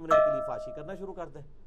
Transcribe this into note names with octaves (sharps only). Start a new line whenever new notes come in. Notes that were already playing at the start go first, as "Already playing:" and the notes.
D#5 E5 D6 E6